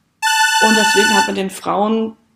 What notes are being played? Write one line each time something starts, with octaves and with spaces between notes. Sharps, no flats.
A5 F#6